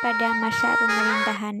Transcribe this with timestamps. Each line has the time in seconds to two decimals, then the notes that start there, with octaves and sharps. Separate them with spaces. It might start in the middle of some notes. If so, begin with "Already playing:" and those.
Already playing: A#4
0.52 A#4
0.88 G#4
1.01 A#4
1.13 C#5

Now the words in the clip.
pada masa pemerintahan